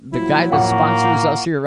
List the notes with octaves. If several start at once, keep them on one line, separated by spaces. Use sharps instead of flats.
A#2 F3 F#3 E4
A2 A#3 F4 F#5 C#6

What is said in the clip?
the guy that sponsors us here